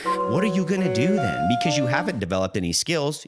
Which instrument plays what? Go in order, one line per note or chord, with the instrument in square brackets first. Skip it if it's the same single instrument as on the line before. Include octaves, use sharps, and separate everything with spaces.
[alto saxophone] F#3 [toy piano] E4 B4 C6
[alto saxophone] F#3
F5
D4